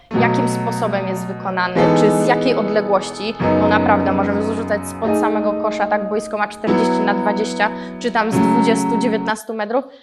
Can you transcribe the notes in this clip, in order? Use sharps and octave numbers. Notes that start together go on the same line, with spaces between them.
B2 F#3 A3
E3 G#3 B3 D#4 A4
F#2 C#3 F#3 B3 D#4
A3 D#4 G#4 D#5
F#3 B3 E4
C#3 F#3 A3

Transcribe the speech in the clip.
jakim sposobem jest wykonany, czy z jakiej odległości, bo naprawdę możemy zrzucać spod samego kosza, tak boisko ma 40 na 20, czy tam z 20-19 metrów,